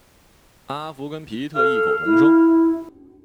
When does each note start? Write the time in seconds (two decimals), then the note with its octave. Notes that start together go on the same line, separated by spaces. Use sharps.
1.56 A4 F5
2.05 E4